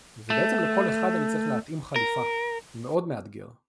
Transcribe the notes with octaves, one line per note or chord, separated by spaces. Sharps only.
A3
A#4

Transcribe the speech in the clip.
ובעצם לכל אחד אני צריך להתאים חליפה, מאוד מאתגר,